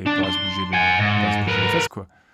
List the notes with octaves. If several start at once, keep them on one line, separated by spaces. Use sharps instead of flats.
D4
C6
F#5 G#5
G#2
A#4 B4